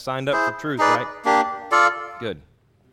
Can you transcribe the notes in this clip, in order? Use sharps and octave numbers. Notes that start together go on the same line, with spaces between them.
E4 G#4 C5
D#4 G#4 B4 D5
A#3 D4 G4
F4 A4 D5 F5